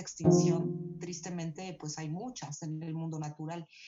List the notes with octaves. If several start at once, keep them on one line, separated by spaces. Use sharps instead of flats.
D#3 F3 F4